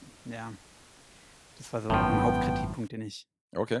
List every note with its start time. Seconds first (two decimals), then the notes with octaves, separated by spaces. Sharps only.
1.90 G#1 F#2 A2 F3 B3 G5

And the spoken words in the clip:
Ja, das war so auch ein Hauptkritikpunkt, den ich Okay.